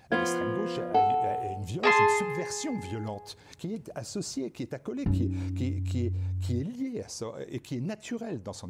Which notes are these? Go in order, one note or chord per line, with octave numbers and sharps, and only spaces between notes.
F3 B3 F4 G#6
A4 F#5
G#4 A5 C6
F#2 D#4